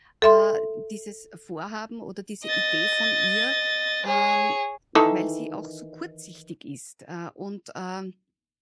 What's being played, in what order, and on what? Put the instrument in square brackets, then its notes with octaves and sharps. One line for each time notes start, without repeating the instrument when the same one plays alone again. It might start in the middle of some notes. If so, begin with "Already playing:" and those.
[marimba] A4 E5 C6
[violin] D#5 A6
G#4 C#5
[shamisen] D#3 E3 A4